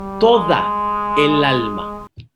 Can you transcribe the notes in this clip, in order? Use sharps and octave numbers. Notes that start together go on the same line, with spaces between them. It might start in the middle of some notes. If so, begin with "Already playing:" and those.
Already playing: G3
G#3
G#3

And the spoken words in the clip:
toda el alma,